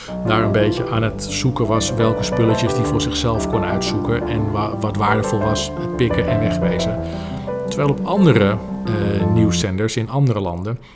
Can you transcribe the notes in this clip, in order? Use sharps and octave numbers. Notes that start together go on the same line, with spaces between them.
B1
B1 D4 F4
B2 E4 G4
E3 F4 A4
E3 G4 B4
G1
G1
G2
G1
E3 E5
D5
G1
C5
A3 B4 D5
B1
B2 B4 D5
B4
A3 A4 C5
D3 G4 B4
D2
D2
D2
B1 E4 G4
B1 F4 A4
B2 E4 G4
G3 D4 F4
D2
D2 D4 F4
C3 F4 A4
E3
G3
G1
G3 G4 B4
G3 A4 C5
D2 C5 E5
D3
F3
D2
F1 B4 D5
D3 C5 E5
F2 C5 E5
F1 B4 D5
E3 C5 E5
E2
G3
C3
A3 B4 D5
C2
C2
C2
C2 A4 C5
C2
C2
C2
F3
F2
F2 F4 A4
F2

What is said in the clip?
daar een beetje aan het zoeken was welke spulletjes die voor zichzelf kon uitzoeken en wa wat waardevol was, het pikken en wegwezen. Terwijl op andere uh, nieuwszenders in andere landen